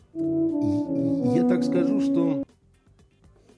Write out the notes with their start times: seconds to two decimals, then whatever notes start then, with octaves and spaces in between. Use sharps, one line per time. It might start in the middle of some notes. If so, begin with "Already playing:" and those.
0.15 F#2 D3 E4
0.51 D4
0.85 E2 C#3 E3 C#4
1.21 B3
1.56 D2 C#3 E3 C#4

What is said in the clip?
Я так скажу, что